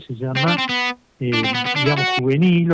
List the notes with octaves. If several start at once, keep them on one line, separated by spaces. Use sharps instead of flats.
C4
D4
C4
B3
D4
C4
B3
B3
D4
E4
F#4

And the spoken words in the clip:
se llama, eh, digamos, juvenil